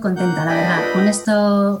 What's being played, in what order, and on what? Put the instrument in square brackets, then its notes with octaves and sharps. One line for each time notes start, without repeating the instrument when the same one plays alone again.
[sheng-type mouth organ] A#3 F#5 G6
[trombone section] G3 A#3 D4 [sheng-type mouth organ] D#5 G5 B5
[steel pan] F4 A4 B4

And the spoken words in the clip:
contenta, la verdad. Con esto,